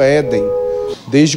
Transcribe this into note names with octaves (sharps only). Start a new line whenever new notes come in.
G#4 B4